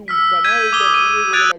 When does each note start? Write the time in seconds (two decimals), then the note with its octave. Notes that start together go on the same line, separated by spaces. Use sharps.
0.08 E6 F6 B6
0.44 G6 G#6 B6 D#7
0.73 D6 D#6 G#6 G7
0.94 D#7
1.33 E6 F#6 G#6 A6 D7 F7